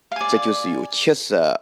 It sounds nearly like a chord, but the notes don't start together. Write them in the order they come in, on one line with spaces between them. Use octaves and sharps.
F5 G#5 D5